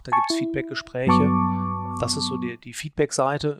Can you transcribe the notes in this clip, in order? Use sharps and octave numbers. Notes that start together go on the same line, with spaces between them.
G#5 A5 C#6
E4
G2 F#3 B3 A5 C#6 D6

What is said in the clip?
Da gibt es Feedbackgespräche. Das ist so die, die Feedback-Seite.